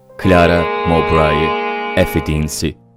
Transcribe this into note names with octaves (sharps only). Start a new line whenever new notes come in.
G#3 A#3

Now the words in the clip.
Clara Mowbray'ı, Effie Deans'i,